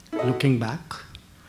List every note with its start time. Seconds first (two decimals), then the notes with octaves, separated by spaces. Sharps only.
0.13 E4
0.16 A4
0.19 D#5
0.22 F#4